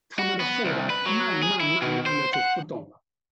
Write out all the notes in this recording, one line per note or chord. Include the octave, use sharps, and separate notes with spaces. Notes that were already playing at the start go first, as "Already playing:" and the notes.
F#4
B3
C2
B4
F#3
G#4
E4
B2
C5
F#5